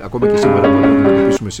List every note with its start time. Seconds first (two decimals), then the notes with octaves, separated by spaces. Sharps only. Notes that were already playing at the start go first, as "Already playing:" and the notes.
0.22 G#3
0.43 G2
0.64 C#4
0.83 C#4
1.04 G3